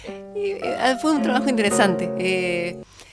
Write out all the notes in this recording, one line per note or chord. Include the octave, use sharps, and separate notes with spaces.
G3
E5 F5
F3 A3 C#4
C#3 A3 F#4 A#4 C5 D#6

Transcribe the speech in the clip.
Y, eh, fue un trabajo interesante. Eh,